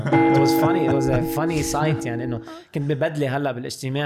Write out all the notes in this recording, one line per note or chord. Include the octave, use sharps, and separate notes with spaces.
C#4 E4 A#4 G#5 C7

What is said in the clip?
was funny. It was a funny sight يعني إنه كنت ببدلي هلأ بالاجتماع.